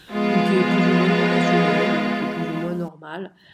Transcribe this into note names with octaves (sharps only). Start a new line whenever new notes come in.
F3 G#3 B3 F4